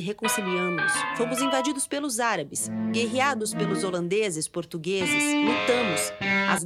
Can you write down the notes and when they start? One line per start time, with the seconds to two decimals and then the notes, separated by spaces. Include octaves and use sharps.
0.25 B4 D#5 F#5
0.47 D5
0.78 D#3 G#5 D6 G6
0.94 B3 C#4 C5 A5
1.12 E3
1.38 E5 B5
2.56 A2 F3 A3
3.50 E3 A#3 D#4
5.01 D4
5.48 C5 D#5
6.21 G3